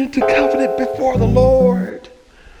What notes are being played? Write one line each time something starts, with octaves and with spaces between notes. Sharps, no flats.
G#4 A4 C5 E5 F#5 G5
A1 G3
F#3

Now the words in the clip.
into covenant before the Lord.